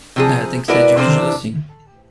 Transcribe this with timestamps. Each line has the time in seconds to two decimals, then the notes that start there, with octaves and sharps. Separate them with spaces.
0.16 C3 F3 G#4
0.68 G#3 E4 F#4 A#4 B4 D5
0.97 C3 F3 D4 A4 C5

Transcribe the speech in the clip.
É, tem que ser dividido assim.